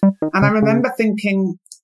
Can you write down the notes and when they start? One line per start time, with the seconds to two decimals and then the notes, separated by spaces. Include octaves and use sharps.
0.03 G3
0.22 D#3
0.42 C#3
0.62 C#3